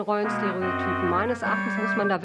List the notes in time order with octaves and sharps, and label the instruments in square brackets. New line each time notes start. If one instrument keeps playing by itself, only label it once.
[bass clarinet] B2 [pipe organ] G#3 A#3 B3
[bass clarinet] F#2 [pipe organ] C4 F#4 D#5
[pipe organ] A#3
[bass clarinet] G3 [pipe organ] C#5 [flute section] D6 G6
[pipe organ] E5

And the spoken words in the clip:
Rollenstereotypen. Meines Erachtens muss man da